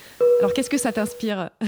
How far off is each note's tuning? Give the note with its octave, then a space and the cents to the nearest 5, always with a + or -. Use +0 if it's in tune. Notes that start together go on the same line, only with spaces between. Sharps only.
B4 -30